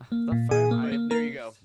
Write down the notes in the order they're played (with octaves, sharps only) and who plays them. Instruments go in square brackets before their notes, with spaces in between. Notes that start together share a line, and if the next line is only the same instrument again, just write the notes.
[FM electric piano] A#3
A#2
A#2 G#4 G#5
A#3
A#3
A#3 A#4 A#5